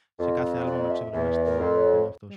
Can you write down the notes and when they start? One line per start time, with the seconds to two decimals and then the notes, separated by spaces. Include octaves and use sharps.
0.19 F2
0.66 D5
0.90 E5
1.13 E2 E5
1.44 A#4
1.60 F2
1.75 C#5